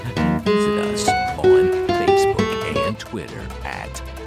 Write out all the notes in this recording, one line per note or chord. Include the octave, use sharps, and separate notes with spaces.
D#2
G#3
F#5
F#4
F4
G4
A3
C#5